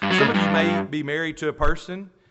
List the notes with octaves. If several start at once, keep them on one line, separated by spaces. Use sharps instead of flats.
G2
F#3
C#3
G#2
G2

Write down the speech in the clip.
Some of you may be married to a person